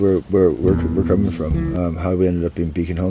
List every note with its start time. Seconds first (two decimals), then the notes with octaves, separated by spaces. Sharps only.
0.63 E2 A#2
1.50 C#2 E3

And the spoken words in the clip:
We're we're we're we're coming from um, how we ended up in Beacon Hill.